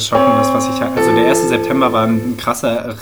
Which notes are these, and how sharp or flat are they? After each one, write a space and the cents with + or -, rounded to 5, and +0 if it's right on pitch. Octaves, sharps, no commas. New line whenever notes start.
C4 +0 C#5 +20 G#5 -40
F3 -40 A4 +0